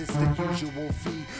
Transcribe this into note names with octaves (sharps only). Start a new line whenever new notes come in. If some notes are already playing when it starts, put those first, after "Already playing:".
D3
F3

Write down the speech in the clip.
It's the usual fee